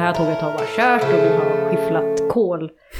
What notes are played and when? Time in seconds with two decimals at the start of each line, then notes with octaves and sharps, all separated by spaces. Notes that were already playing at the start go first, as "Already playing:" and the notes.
Already playing: A2 E3 A3
0.15 A#4
0.58 A4
1.01 C#3 F3 A3